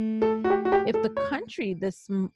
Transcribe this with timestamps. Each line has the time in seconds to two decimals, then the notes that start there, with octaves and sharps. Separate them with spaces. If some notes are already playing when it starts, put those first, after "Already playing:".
Already playing: A3
0.22 A4
0.44 F#4
0.50 G4
0.65 F#4
0.72 G4
0.94 A4
1.17 C#5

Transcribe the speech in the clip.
If the country this